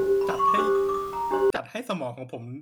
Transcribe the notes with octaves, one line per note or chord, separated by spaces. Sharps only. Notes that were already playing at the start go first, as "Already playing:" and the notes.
Already playing: D4 G4 C5
B5
C6
C#6
D6
D4 G4 C5 D#6
D#6
D6
D#6
A#5
D4 G4 C5